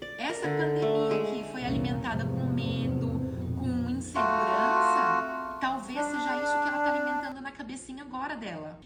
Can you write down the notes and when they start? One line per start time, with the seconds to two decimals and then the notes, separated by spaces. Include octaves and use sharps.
0.02 D5
0.29 A#4
0.44 D3
0.82 A3
1.11 G#3
1.61 F1 C2 A#2 E3 A#3 C#4
2.05 F1 E2 G#2 C3 F3
3.32 A#1 F2 B2
4.15 A3 F4 F#4
5.95 D4